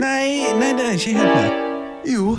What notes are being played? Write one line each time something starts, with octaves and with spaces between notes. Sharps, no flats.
B3 E4 A4 D5
C#4 E4 G4 A#4 D5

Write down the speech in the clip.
Nei, nei, det er jeg ikke helt med. Jo.